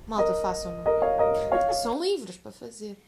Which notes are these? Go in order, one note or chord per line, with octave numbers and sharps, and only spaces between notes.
A#4 D#5
A#4 D#5
C#5 F5
A#4 D#5
C#5 F5